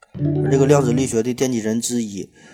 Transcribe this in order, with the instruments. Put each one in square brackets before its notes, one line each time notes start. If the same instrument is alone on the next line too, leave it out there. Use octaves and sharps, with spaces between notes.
[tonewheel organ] F#2 D3
E4
F#4
G4
G#4
G#4